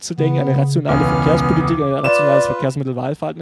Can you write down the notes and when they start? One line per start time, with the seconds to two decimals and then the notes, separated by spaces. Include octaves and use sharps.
0.18 C#3 B3
0.88 E1 C#2 B3 C#4 D6 F6
2.04 F4 B4 D5 E7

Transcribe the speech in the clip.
zu denken, eine rationale Verkehrspolitik, ein rationales Verkehrsmittelwahlverhalten